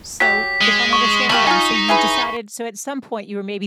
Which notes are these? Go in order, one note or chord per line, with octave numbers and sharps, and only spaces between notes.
F#3 G4 B6
G#3
C#6
D3 A3 A#3 G4 B5
D#4 F4 G#5
E4 G#4 B4